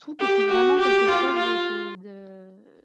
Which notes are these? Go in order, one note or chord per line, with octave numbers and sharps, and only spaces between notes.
G4
F#4
G4
F4
F4